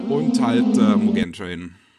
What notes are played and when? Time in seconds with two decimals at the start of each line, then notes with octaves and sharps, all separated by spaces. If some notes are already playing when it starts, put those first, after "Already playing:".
Already playing: A#3 C4
0.16 A3 B3
0.48 G#3 A#3
0.79 G3 A3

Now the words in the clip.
Und halt äh, Mugen Train,